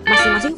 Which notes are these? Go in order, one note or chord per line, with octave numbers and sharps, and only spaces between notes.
A4
D5
F4